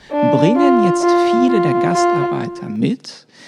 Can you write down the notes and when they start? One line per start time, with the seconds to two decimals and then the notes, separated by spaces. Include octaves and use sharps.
0.11 D4
0.56 F4
1.02 F4
1.48 F4
1.93 F4